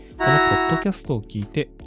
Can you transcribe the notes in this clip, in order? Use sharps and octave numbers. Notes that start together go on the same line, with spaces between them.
E4 F#4 A#5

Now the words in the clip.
このポッドキャストを聞いて